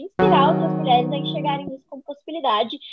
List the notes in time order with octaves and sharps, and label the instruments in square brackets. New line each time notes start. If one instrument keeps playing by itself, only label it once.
[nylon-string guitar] D#3 C4 [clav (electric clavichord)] F#3 F#4 G#4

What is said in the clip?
inspirar outras mulheres a enxergarem isso como possibilidade,